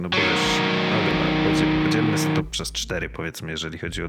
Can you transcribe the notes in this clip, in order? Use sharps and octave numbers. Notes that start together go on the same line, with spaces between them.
D#3 F#3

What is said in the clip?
No bo wiesz, no dobra, podzie- podzielmy sobie to przez 4 powiedzmy, jeżeli chodzi o